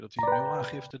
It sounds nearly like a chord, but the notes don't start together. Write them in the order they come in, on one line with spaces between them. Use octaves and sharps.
A#5 D5 B4 G5